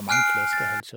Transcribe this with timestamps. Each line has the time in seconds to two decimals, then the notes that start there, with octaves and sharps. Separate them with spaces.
0.09 G#5 F6 F#6 C7 D7
0.53 A6